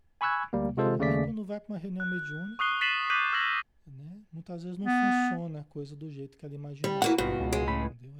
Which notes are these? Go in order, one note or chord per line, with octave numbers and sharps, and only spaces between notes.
G#5 B5 C#6 E6 F#6 G#6
D2 G3 A#3
C3 G#3 F4 A4 C5
D#2 C#3 A3 D5 B6
F#6
C#6 D#6 F#6 C7 G7
A6 B6 C7 D#7 E7 F#7
D6 F#6 G6 B6 D#7 F#7
E6 F6 G#6 A#6 F#7
B3
G3
E3 A#3 F#4 F#5
G#1 G2 B2 F4 F#4
C#2
G#3
A2 B5